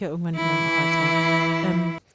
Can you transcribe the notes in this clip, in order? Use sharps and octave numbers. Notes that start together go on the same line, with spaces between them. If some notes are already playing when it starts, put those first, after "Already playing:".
E3 E4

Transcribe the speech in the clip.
ja irgendwann nicht mehr im Arbeitsmarkt, ähm,